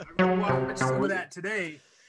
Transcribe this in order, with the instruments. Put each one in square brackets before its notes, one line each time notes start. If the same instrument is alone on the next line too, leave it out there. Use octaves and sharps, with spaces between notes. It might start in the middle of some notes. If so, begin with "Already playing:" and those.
[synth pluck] F#3
C3
C3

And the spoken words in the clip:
I rewatched some of that today